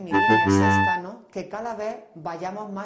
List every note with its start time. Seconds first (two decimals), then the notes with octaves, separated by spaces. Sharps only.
0.12 G2 A5
0.29 A2
0.46 G2
0.63 A5